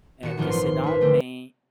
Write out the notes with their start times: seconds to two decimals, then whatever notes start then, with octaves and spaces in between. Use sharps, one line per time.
0.23 D#1 F#4 C#7
0.37 G#1 D#3 F3 B3 F4
0.50 F3 C6
0.66 C6
0.83 A#3 B4
1.01 D3 A3 C4